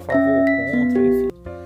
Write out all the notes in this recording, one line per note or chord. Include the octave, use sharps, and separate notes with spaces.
C#4 E5 A#6
B6
B3
G4